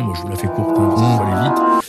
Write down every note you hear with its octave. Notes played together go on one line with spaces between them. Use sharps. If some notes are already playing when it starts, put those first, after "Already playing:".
Already playing: F3
D#3
E3
F3
G#3
F3 G3
F#3 G#3
B3 C#4
C#4 D#4
D4 E4
D#4 F4
A#3 C4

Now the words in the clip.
Moi, je vous la fais courte hein, parce qu'il faut aller vite.